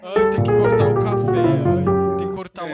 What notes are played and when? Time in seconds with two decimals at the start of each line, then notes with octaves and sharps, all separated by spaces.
0.16 G3 A4
0.38 A#2
0.48 G#4
0.59 G3
0.64 A#4
0.72 A4
0.80 A#2 G#4
0.96 G4
1.02 G3
1.12 G4
1.23 A#2 F#4
1.36 F4
1.44 C#3 E4
1.65 F#2 F4
1.86 F#2 G4
2.07 F#3